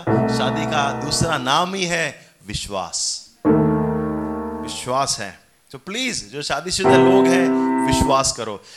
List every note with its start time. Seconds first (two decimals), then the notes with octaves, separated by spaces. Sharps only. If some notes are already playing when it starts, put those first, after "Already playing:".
0.07 C2 B2 A3
3.45 D#2 D#3 A3
6.84 C3 E3 B3 E4 G4